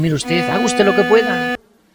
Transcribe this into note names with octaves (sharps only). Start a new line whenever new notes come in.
B3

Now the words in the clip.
Mire usted, haga usted lo que pueda.